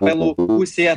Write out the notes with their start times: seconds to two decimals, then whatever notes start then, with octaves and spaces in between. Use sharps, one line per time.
0.02 G2
0.20 E2
0.38 F2
0.48 A2